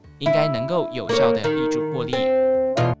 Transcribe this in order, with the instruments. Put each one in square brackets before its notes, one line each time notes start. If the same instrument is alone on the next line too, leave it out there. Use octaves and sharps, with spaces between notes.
[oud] E4
A#3 C#5
D#3
C4
E2 B2 F4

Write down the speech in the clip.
应该能够有效的挹注获利。